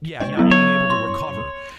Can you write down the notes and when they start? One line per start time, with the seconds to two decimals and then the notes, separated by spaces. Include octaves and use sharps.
0.20 G#3 D4 D#5
0.37 F#3 B3 E4
0.51 C#5
0.90 C6